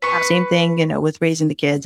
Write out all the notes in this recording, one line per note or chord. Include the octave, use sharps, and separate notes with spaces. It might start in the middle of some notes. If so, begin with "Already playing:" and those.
B4 C#6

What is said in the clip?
uh, same thing, you know, with raising the kids.